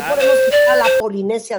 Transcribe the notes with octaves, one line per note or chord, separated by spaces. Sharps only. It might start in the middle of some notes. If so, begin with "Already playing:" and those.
C5
D5
C5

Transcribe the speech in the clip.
Claro. podemos quitar a la Polinesia